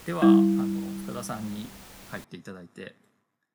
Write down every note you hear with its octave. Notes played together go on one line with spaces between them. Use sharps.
G3 E4